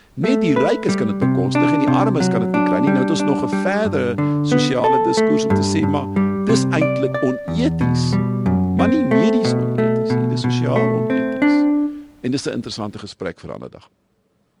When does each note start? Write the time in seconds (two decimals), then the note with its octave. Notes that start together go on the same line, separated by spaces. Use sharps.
0.24 A3
0.56 B4
0.89 G3
1.22 C3
1.55 D4
1.88 C3
2.20 F#3
2.54 D4
2.87 G3
3.20 D4
3.53 G3
3.85 G2
4.18 D3
4.52 B3
4.84 A4
5.17 A3
5.50 G2
5.83 G2
6.16 G3
6.49 C3
6.81 D5
7.14 D5
7.48 E2
7.81 B2
8.13 G3
8.46 F#2
8.79 C4
9.11 A3
9.45 B2
9.78 A3
10.10 B2
10.44 B2
10.76 A3
11.10 C4
11.42 D4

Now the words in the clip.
Net die rykes kan dit bekostig en die armes kan dit nie kry nie. Nou het ons nog 'n verdere sosiale diskurs om te sê maar dis eintlik oneties. Maar nie medies oneties nie, dis sosiaal oneties. En dis 'n interessante gesprek vir 'n ander dag.